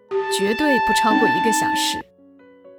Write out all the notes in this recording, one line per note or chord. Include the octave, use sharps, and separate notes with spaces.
G4 A5
C4 C#4 D#4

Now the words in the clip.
绝对不超过一个小时。